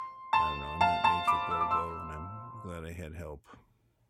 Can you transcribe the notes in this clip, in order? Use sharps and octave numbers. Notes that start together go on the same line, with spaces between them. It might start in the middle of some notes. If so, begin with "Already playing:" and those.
Already playing: C6
A5 C6
F5 A5
A5 C6
B5 D6
E6
D6
C6 E6